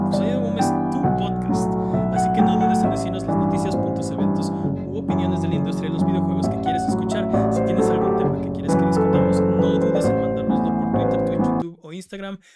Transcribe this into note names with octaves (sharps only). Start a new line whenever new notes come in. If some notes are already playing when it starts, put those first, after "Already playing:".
Already playing: G1 G2 E3 B3
G1 D5
G2 E3 B3 G5
B1 F#5
A2 F#3 A3
B1 E5
F#5
A2 F#3 A3 G5
F#5
A1 E5
G2 E3 D5
A1 C5
G2 E3
F#1
F#2 E3
F#1
F#2 E3
A1 E5
F#5
A2 F#3 F#5
E5
A1 D5
C5
A2 F#3 A4
G4
F#1
F#2 E3 B4
A4
B4
F#1 C5
A4
F#2 E3 B4
B4
C5
D5
A1 C5
A2 E3 B3
A1 C5
B4
C5
A2 E3 B3 E4